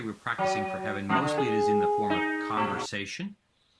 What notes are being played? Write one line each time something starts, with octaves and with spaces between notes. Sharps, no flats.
F#3
F2
D3
G#4
D#4
A#2